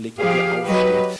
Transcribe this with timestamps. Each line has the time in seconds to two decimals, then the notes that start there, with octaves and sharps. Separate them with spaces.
0.19 F3 G4 G#4 F5
0.64 F#3 G4 B4 D#5